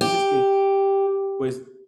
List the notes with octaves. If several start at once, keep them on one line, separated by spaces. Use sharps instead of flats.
G4